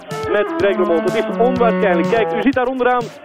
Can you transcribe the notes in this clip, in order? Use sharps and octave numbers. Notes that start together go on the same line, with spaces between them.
A4
G#4
E4
A3
G#3
A3
A3
F#3
F#3
F#3
E3